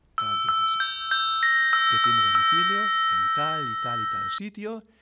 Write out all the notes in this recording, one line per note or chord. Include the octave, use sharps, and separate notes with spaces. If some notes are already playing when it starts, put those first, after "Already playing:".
E6
E6
G6
G6
A#6
E6
E6
E6